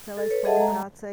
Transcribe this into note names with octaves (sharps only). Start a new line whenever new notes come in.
A4
B4 C#5
G#4 A4 D#5 E5 F#5 A5
G#3 A#5